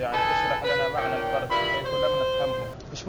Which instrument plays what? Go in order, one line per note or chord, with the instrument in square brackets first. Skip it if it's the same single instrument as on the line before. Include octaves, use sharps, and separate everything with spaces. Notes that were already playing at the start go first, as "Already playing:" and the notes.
[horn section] D#4 E4 A4 B4 G#5 A5
B4
A#2 D#3 C#4 D4 G5
G2 A#2 E4 B5
C5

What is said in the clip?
يعني اشرح لنا معنى الفرث حيث لم نفهمه. إيش